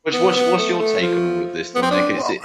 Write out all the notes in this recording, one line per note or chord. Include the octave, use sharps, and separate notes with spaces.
B3
B3
A3
A3
F3
B3
C4
D4